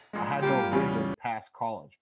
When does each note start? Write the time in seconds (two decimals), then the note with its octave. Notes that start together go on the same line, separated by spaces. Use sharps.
0.13 A#1 A#2 G#3
0.42 A#2 G3 A#3 F4 G4
0.71 E2 C#3 G3 C#4 F4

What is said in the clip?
I had no vision past college.